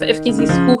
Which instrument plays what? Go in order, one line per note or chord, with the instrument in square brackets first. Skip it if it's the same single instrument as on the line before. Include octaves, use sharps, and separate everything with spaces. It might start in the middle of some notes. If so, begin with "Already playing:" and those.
Already playing: [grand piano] D#3
C#3
D#3
C#3 F3